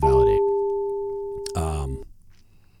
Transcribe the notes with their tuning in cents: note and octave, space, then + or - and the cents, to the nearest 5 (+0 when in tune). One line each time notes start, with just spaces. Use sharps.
G4 +40 A5 +0